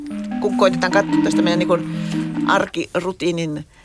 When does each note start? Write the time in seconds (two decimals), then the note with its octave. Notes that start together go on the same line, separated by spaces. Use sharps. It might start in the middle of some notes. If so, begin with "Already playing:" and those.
Already playing: D4
0.10 G#3
0.31 B3
0.52 B3
0.71 E3
0.92 E3 D#4
1.09 D4
1.12 G#3 D#4
1.33 G#3 D#4
1.53 E3
1.74 E3
1.94 G#3
2.14 A#3 D#4
2.34 D4